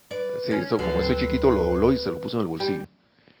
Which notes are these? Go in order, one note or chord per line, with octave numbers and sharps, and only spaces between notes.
B4 D5
C#4
D2 D3 F3 F#3 B4 C7
C4
G3 G5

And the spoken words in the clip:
Sí, eso, como ese chiquito lo dobló y se lo puso en el bolsillo.